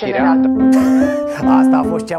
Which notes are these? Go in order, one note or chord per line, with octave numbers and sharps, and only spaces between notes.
C4
A3
C4
C4
D4
C4
A3